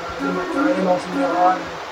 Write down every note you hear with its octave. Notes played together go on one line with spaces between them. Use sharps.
C#4
F#4
E4
C#4
D#4
C#4
E4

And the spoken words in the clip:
le matériel en général,